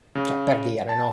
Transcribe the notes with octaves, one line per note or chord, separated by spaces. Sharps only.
C#3
A5